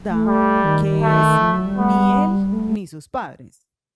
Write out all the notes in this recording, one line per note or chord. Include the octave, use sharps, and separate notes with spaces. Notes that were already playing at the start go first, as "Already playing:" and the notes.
A3
G3
D#3
A3
F3
F#3
G3
B3
A3